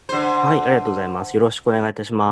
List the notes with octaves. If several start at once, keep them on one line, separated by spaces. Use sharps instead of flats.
D3 C5